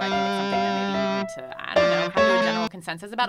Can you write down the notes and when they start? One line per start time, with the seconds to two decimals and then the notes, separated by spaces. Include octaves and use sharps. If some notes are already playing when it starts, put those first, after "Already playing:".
Already playing: G3
0.11 F5
0.52 F5
0.94 E5
1.76 F3 D5
2.17 A3 C#5
2.29 A#3
2.41 A3